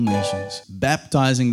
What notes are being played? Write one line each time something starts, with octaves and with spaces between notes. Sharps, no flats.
B4 D5 G5 G#5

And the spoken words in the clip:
nations, baptizing